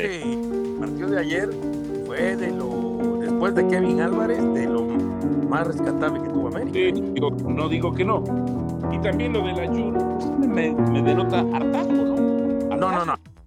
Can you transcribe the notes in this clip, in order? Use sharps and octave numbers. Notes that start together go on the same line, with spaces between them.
A#3
G4
D3
D4
G4
D4
G4
A#3
F#3
A#3
A#3
A#3
F#3
A#3
E4
A#3
A#3
F#2
D3
D3
E4
E4
F#2
F#2
G3
B2
E2
B2
G3
B3
E2
E2
D4
F#4
A#3
F#4
D4
A#3
A#2
F#4
A#3
C#4
C#4
A#3
C#4
C#4